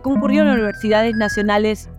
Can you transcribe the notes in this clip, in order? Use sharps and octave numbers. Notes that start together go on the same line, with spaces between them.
G#3
G6
G#6